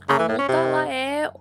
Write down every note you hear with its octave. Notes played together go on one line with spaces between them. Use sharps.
C#3
E3
A2
C#4
C3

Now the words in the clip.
a luta, ela é